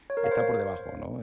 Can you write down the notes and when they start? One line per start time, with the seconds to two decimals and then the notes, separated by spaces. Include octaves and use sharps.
0.10 C#5
0.17 A#4
0.24 F5
0.31 C5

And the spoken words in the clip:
está por debajo, ¿no?